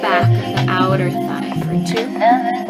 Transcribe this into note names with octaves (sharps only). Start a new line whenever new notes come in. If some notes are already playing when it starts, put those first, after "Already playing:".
A#2
C3
C#3
D#3
F3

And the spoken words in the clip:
back of the outer thigh two.